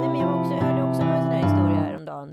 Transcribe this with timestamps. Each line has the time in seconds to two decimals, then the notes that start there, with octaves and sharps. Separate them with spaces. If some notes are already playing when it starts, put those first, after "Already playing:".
Already playing: C3 E4
0.20 F3
0.61 C3
1.01 E3
1.42 G2